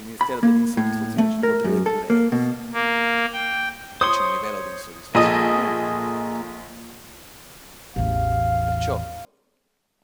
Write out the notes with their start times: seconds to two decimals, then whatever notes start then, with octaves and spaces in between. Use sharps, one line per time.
0.21 B5
0.43 A#3
0.77 A2
1.18 A3
1.43 A#4
1.64 F#2
1.86 A4
2.10 A#3
2.32 B2
2.73 A#3
3.33 G5
4.01 C5 C#5 C6 D#6
5.15 A#1 A#3 G#4 A4 D#5
7.96 A1 E2 F5